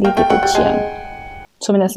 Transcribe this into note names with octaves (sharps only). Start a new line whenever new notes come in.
A#3 G5
A3 G5
F#3 F#5
G3 G5
G#3 G#5